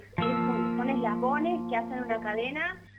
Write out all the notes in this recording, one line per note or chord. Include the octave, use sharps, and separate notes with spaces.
F3 A#3 E6